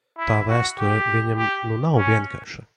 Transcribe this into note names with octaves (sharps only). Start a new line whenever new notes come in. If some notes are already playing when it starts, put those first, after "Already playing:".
E4
F#4
G4
G4
C#4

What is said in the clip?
tā vēsture viņam nu nav vienkārša.